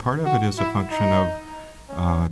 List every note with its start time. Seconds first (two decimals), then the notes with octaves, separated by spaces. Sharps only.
0.26 F#4
0.58 E4
0.91 D#4
1.89 C#4